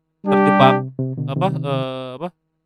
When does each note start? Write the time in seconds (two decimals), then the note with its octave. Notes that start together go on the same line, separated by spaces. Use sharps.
0.24 G3 D4 G4
0.61 C3
0.99 C3
1.17 B2 D3
1.36 C3 D#3